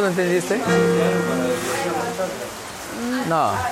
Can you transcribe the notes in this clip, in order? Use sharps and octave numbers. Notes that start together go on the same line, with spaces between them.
G#1 F3 A#4